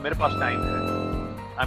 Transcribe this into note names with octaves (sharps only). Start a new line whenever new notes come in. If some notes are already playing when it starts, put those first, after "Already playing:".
F1 E6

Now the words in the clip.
मेरे पास टाइम है I